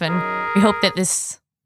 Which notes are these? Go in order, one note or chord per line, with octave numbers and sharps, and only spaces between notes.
F#2 D#3 F#3 G#4 A#4